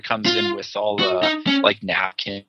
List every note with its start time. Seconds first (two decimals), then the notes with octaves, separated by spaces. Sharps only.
0.26 F4
0.99 F#4
1.23 D#4
1.47 C#4